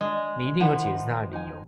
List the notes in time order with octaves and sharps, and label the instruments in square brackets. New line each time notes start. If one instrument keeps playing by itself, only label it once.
[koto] G#3 [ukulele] D4 D#5
[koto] D#3 F3 [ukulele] E4 F#5
[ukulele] D#4 G#5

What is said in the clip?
你一定有解释它的理由。